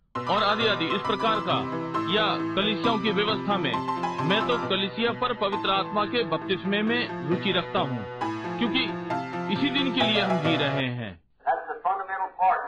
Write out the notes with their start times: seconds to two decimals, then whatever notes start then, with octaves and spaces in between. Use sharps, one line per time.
0.15 B2 C6 E6
0.27 B5 D6
0.38 C6 E6
0.48 D6 F6
0.60 B2 D6 F6
0.90 C6 E6
1.05 C3 B5 D6
1.19 B5 D6
1.27 E3
1.35 C6 E6
1.50 C3
1.72 E3
1.94 A2 C6 E6
2.17 E3
2.40 A2
2.62 E3
2.84 C3 B5 D6
3.06 F3
3.28 C3
3.50 F3
3.73 C3 A5 C6
3.88 A5 C6
3.96 F3
4.03 G#5 B5
4.18 C3 A5 C6
4.30 B5 D6
4.40 F3 C6 E6
4.52 D6 F6
4.62 B2
5.07 B2
5.52 A2 A5 C6
5.75 E3
5.97 A2
6.20 E3
6.42 A2
6.65 F3
6.87 A2
7.09 F3
7.31 B2
7.76 B2
8.21 A2 G#5 B5
8.44 F3
8.66 A2
8.88 F3
9.10 C3 F5 A5
9.33 F3
9.56 C3
9.78 F3
10.00 B2 E5 G#5
10.15 D5 F5
10.30 E5 G#5
10.44 B2 D5 F5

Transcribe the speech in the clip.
और आदि आदि इस प्रकार का या कलिसियाओं की व्यवस्था में मैं तो कलिसिया पर पवित्र आत्मा के बपतिस्मे में रुचि रखता हूँ क्योंकि इसी दिन के लिए हम जी रहे हैं।